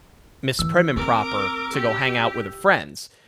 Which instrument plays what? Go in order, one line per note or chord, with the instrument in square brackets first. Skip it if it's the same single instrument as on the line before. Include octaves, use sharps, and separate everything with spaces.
[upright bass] E3 [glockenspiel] E6
[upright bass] C4 [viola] A#4 D6
[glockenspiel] E6
[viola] G4 [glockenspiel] E6